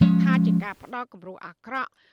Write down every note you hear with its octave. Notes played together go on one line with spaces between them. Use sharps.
F3 G#3 C#4